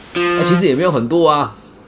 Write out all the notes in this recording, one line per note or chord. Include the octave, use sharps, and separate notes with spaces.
F3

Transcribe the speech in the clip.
啊其实也没有很多啊，